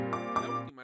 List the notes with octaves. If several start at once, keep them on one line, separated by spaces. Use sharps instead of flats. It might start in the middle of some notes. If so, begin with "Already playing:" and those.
Already playing: A#2 G3 C4
D6
D6